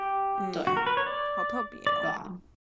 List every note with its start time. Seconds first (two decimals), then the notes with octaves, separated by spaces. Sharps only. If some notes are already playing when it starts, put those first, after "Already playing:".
Already playing: G4
0.67 F#4
0.77 A#4
0.87 B4
0.97 C#5
1.06 D5
1.87 D5